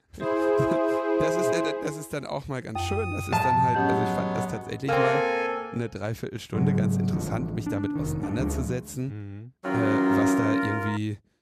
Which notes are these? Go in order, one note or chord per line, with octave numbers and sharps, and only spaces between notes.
E4 G#4 C5
F#2 D#6
A2 F3 A5
F#3 G#3 B3 C#4 G4 G6
A#3 C4 A4 G#5
G#2 C#3 F#3 G#3
A1 D3 F3
D4
F1 D#3
G#2 D4
D2 F3 F#3 G#3
D#3 E3 F#3 C#4 F4 A#4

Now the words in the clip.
das ist ja. das ist dann auch mal ganz schön. Das ist dann halt, also ich fand das tatsächlich mal eine Dreiviertelstunde ganz interessant, mich damit auseinanderzusetzen, Mhm. äh, was da irgendwie,